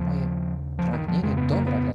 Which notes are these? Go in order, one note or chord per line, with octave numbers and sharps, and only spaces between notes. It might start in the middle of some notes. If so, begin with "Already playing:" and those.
Already playing: D#2 C#3 F3
F3
D#3
F3
F2 C#3 G#3
B3
A#3
B3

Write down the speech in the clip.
moje pragnienie dobra dla